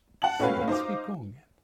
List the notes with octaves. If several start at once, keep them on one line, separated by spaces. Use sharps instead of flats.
F#5 A5 F#7
A2 C#4 F#4 B4 F5
D#4 C5 F5 D6